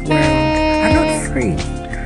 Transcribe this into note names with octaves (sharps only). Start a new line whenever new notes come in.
D#4